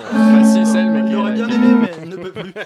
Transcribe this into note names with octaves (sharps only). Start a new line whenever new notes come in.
A3 C#4 G6
A3 B3 A#4